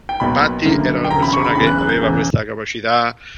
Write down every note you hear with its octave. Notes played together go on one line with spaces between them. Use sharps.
G5
B1 B2 A#3 B5
G1 F#2 D3 A#3
G5
E1 D2 C#3 A#5
B5
C#6
B5
F#1 E2 C#3 B5
F#6
F#6
G6
E1 E2 C#3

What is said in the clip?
Patti era la persona che aveva questa capacità